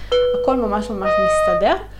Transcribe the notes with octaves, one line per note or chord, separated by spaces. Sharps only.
B4 G7
D#5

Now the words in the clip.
הכל ממש ממש מסתדר,